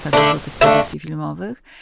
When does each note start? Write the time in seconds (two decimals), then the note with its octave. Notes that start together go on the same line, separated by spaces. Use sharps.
0.13 D3 A3 D4
0.61 D3 A3 D4 E5